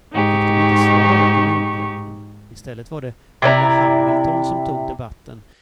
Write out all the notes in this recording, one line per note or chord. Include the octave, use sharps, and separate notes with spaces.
G#2 D#4 G4 C#6
C3 E4 D5 A#5